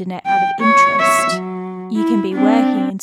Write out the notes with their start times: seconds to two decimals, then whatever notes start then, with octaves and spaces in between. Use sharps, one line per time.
0.26 G5
0.61 C#5
0.99 C#5 E5
1.31 F#3
1.96 E4
2.34 C4 D4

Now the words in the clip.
in it out of interest. You can be working and